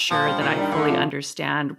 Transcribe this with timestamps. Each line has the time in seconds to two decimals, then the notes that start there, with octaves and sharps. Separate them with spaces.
0.11 A#2 F3
0.26 G3 D4 G4
0.41 A#2 D#3
0.57 G3 D4 G4
0.72 D2 D3
0.87 C3 F3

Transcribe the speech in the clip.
sure that I fully understand